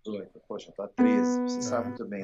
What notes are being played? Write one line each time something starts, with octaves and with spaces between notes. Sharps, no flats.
B3